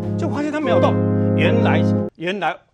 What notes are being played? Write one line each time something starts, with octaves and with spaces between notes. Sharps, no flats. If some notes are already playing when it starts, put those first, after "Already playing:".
Already playing: G#2 F3 G#3
G#2 F3 G#3 C4 C5
A#4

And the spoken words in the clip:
就发现他没有动，原来原来